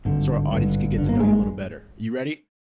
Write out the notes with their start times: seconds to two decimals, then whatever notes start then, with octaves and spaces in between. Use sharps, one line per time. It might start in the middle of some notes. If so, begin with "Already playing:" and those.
0.05 G#1 G2 D3
0.51 G#1 G2 D3
0.97 G#1 G2 D3
1.09 A#3
1.20 G#3